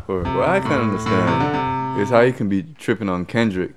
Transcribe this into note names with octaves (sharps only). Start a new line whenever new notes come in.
C3
A2
A2
C3
D3
C3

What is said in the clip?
Or what I can understand is how you can be tripping on Kendrick,